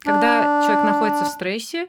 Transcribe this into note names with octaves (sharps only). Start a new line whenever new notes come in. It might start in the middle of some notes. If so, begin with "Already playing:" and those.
D4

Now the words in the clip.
Когда человек находится в стрессе,